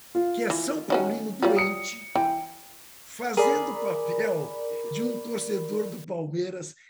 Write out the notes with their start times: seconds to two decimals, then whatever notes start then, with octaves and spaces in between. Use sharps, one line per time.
0.15 F4
0.50 E3
0.90 D#3 F#3 C#4
1.42 F#3 G3 F4
1.57 D#6 C#7
2.15 E3 G5
3.37 G#4 A#4 D5 B5